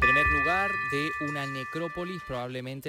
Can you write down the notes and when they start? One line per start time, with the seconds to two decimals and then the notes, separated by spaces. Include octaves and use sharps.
0.02 D6 A6 B6 D#7